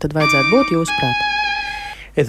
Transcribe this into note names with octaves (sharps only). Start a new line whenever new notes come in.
D#4 D6
G#5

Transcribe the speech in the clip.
tad vajadzētu būt, jūsuprāt? Es